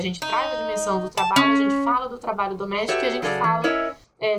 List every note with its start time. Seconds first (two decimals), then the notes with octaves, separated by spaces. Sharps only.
0.22 D#4
1.17 A5
1.36 C#4
2.88 F#4 G4 A4 B4 C#5 E5
3.22 C#3 F#3 G#4 A4 C#5 D5
3.44 E3
3.64 C#4 E4 A#4 C#5 D#5 E5